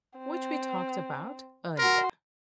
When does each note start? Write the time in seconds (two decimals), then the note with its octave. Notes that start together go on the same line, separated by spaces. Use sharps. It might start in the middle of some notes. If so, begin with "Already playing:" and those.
0.19 C4
1.78 F#4 A#4 C6